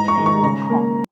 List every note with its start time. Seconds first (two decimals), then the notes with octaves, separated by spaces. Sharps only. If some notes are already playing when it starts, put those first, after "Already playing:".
Already playing: G#2 A#5
0.08 C#6
0.18 D#3 G#3
0.26 C#6
0.43 C#3 A#5
0.70 A#3